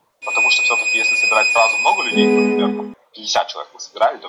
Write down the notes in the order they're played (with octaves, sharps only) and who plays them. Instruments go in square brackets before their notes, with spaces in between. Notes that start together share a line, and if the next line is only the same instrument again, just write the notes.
[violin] D#7
[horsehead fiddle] G#3 B3